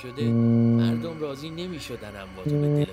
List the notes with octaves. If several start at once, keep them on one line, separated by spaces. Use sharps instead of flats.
A#2
D3